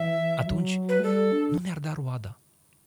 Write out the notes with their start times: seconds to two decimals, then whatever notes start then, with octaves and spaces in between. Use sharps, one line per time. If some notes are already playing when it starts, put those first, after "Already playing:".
Already playing: E3 E5
0.47 F#3
0.89 B4
1.00 A3
1.03 G3 A4
1.32 D4